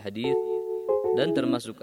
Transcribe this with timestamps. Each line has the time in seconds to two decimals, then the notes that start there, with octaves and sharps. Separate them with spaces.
0.24 F#4 A4
0.89 G#4 C5
1.04 F#4 A4
1.21 E4 G#4
1.37 C#4 E4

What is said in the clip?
hadis dan termasuk